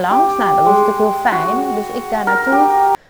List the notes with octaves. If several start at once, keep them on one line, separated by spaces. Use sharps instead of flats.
G4
G#3
F#4
A#4
G4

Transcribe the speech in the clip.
langs. Nou, dat was natuurlijk heel fijn. Dus ik daar naartoe.